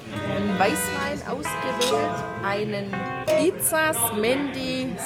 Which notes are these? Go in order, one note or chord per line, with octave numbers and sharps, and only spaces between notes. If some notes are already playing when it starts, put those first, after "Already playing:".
G2 D4 D#4
E2 F#3 G3 B4 F5
E4 G#4 C5
A4 F5
C4 F#4
F#3 D#4 E4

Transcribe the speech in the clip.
einen Weißwein ausgewählt, einen Izas Mendi